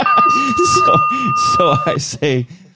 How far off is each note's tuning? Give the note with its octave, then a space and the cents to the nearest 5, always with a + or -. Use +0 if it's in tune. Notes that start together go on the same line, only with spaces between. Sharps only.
D#6 -40
D#6 -40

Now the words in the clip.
so, so I say,